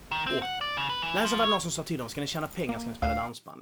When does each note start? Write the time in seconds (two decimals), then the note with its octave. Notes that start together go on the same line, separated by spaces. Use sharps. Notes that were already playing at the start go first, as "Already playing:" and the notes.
0.11 D#3
0.26 C4
0.42 F#5
0.61 D5
0.77 C#3
0.89 B4
1.02 E3
1.25 F3
1.44 C#5
2.69 A#3
3.02 D2 F5